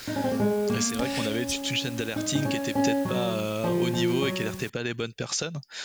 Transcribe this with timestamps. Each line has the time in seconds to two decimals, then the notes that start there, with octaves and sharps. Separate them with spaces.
0.07 D#4
0.16 C#4
0.24 C4
0.31 A#3
0.39 G#3
0.70 A#3
0.99 C#4
2.16 D#4
2.35 D#4
2.45 C#4
2.75 C#4
3.05 F#3
3.64 F3
3.93 F3
4.22 F#3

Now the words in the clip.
Et c'est vrai qu'on avait toute une chaîne d'alerting qui était peut-être pas euh, au niveau et qui alertait pas les bonnes personnes.